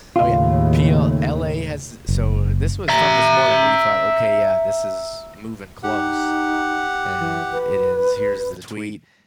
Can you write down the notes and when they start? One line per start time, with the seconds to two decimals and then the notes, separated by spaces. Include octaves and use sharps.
0.16 D#2 A2 C#3 F4
2.09 F#1
2.89 E5 A#5
5.83 D#4 G4 F#5
7.19 E3
7.52 B4